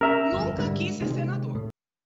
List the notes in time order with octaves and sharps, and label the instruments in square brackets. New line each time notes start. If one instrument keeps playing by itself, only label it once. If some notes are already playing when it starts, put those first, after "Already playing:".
[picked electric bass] C#4 [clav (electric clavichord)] A#4 E5 A#5
[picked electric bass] G1 F2
G#2 D3 G3
C3 D#3 G#3
A2